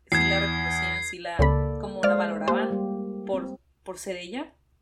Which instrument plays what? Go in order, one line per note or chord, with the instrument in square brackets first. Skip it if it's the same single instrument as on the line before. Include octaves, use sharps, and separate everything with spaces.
[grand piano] E2 [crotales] G#6 C7
[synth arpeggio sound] C#2 C#3 B5 [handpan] A#3 A4 D5
[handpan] G#3 C5 F5 [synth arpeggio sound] D5 F6
[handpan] A#3 G4 [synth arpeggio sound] C5
[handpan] G3 G4
C4